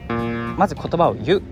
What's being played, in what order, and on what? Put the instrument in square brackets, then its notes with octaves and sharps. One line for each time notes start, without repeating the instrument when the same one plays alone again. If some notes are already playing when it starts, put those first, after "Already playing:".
[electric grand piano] A#2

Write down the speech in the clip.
まず言葉を言う。